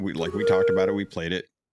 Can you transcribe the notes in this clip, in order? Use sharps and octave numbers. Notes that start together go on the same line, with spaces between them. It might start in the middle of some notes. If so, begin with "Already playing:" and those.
G#4
F#4
G#4
A#4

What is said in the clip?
We like we talked about it, we played it.